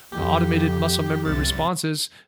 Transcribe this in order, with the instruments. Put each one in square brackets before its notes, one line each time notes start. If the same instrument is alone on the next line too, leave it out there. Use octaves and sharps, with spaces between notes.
[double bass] F2 [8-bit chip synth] G4
[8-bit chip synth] C2 C3 A6